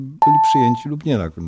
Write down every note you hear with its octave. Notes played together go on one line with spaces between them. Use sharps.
A5